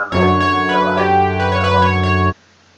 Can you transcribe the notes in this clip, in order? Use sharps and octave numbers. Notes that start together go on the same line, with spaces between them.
F#2 D3 F#3 C#5
C#5
B4
G4
B4
C#5
B4
C#5
C#5